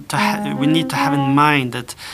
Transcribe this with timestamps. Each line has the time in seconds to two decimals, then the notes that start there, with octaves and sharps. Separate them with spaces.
0.16 G#3
0.55 C4
0.94 C#4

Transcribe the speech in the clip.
we need to have in mind that